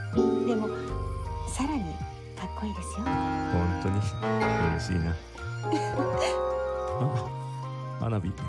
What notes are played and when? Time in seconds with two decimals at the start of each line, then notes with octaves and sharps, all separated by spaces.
0.16 A3 A#3 C#4 F#4 G4 A4
0.90 G1
3.06 F2 D#3
4.22 A2 A3
4.40 A1 G#4 C7
5.35 A#5
5.63 G#3 G#4
5.96 F#3 F#4 C5